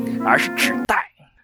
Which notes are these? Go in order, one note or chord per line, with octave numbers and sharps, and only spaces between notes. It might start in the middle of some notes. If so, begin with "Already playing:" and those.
Already playing: A#3 C4
E4
F4
B3 C#4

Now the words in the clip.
而是纸带。